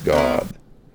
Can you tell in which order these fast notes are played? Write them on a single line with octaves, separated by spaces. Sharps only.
B3 A#4 E4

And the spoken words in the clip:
God.